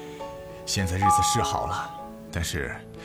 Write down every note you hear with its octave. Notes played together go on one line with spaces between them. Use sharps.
G#5 D6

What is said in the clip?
现在日子是好了。但是，